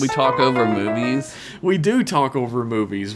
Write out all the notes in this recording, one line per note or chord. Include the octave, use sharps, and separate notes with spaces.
A4 A5
B2 B4 B5
C6
B4 B5
A#2 F4 F5
E4 E5
A#2 E4 E5
D#4 D#5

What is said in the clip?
We talk over movies. we do talk over movies.